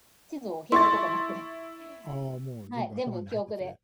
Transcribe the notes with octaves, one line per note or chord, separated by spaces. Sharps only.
E4 C6 C#6 A6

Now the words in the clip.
地図を開くことなくああ、もうはい、全部記憶で。